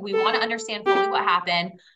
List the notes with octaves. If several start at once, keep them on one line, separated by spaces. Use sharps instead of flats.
A4
G4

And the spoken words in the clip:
We want to understand fully what happened.